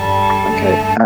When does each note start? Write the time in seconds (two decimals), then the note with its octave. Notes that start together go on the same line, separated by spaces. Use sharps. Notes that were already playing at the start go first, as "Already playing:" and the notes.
Already playing: G2 G3 A4
0.48 G2 D3 A3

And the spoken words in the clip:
Okay,